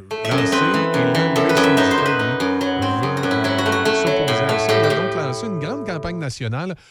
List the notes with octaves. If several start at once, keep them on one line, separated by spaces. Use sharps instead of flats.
A3
E5
F#2
D#5
C4 B4
E3
F#2
E3
F#2 A4
B4
F#2
E5
D#4 E5
C5
F#2
B4
D#4
F#2
F#3
C4
F#2
F#4
F#2
E4
F#3 E4
F#4
A3
F#4
A3 E4
F#3
A2
A3
A2 G4
G4
A2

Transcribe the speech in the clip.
lancés. Et là, le syndicat, lui, veut s'opposer à ça. Il a donc lancé une grande campagne nationale.